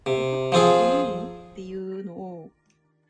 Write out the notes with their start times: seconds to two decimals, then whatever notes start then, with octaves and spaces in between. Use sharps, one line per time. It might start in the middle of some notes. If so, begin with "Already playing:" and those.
0.06 C3
0.52 F3 C4 F4 G#4